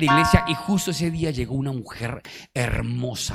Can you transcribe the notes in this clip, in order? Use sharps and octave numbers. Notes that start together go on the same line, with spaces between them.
F5 A#5 C#6 F6 G6 A6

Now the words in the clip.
la iglesia y justo ese día llegó una mujer hermosa